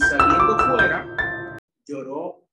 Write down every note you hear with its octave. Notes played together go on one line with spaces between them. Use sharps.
G6
E6
E6
D6
E6
G6
A6